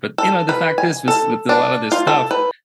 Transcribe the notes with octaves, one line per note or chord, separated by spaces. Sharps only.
A4
B4
G#5
A4
D4
F4
A4
B4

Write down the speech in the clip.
But you know, the fact is, with, with a lot of this stuff,